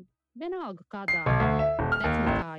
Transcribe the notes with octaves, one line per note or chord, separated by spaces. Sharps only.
C7
B1
D2
E5
D#1
F6
D#2
A1